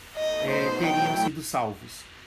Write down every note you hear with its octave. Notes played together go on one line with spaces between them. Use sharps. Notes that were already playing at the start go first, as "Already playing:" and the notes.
B2 A3 D#4 D#5
B2 F#3 B3 D#4 C5
F#3 A3 E4 G5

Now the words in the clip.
é, teriam sido salvos.